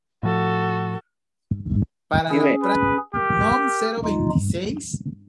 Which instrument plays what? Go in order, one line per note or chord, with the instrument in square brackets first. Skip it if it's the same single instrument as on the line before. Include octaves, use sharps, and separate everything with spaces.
[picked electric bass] A2 F3 [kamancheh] F#4 A4
[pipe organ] C#4 G#4 [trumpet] E4
[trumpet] B4
[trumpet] G4 [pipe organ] A#4
[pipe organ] G#3 D#4 F4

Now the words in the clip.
Para la Dime. pra- NOM 026